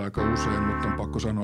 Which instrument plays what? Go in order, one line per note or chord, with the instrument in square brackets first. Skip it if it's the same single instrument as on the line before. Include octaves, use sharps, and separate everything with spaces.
[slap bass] D2 [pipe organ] A3 C4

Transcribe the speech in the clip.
aika usein, mutta on pakko sanoa,